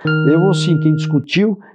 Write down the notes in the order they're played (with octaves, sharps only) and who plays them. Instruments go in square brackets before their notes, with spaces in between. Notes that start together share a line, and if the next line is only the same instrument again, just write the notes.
[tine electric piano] D#3 F6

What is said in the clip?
Levou sim quem discutiu,